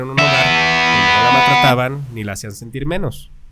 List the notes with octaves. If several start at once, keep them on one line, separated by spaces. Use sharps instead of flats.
B3 E5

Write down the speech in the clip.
en un hogar donde no la maltrataban ni la hacían sentir menos.